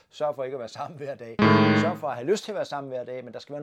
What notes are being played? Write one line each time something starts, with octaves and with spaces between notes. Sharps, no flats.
A2 D#3 G#3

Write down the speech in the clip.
Sørg for ikke at være sammen hver dag. Sørg for at have lyst til at være sammen hver dag, men der skal være